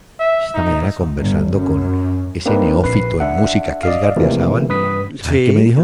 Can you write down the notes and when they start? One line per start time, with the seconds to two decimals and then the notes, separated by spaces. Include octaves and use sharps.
0.20 E5
0.54 D#4
1.19 G1
1.53 F#2
2.46 A#3 C4 D4 D#4 A#4 B4
2.82 A#1 B4 C7
3.20 D4 E5 F#5
3.83 D5 D#5 F5
4.16 C3 E3 F3 A3 A#3
4.69 G2 B4 D#6 B6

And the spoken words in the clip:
Esta mañana conversando con ese neófito en música que es Gardiazabal. ¿Sabe Sí, qué me dijo?